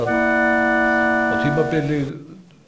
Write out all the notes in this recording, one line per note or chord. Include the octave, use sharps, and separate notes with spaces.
A#3 E4 D5 F#5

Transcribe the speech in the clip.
að á tímabili